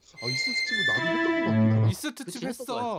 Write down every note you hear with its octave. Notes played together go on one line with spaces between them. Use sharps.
C7
A6
E4
A2